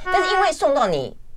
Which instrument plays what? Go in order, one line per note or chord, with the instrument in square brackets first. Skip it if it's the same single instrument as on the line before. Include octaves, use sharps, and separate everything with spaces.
[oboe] F#4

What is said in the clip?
但是因为送到你